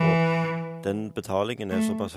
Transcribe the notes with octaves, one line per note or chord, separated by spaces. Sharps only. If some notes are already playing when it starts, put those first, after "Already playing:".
Already playing: E3
A3